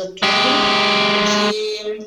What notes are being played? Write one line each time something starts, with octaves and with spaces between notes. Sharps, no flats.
G#3 G4